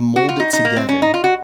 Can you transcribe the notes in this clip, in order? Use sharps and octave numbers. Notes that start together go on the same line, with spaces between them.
F#4
F4
D#4
D#4
A#3
C4
C#4
D#4
F4
F#4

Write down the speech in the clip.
mold it together.